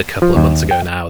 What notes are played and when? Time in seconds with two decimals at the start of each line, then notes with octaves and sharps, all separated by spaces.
0.22 F3
0.36 D#2
0.71 G5